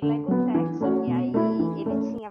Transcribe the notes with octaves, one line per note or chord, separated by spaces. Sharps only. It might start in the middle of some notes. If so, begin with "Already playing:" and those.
D3
F#3 B3
E3
A3 C#4 F#4
B2
A3 E4
E3
A3 C#4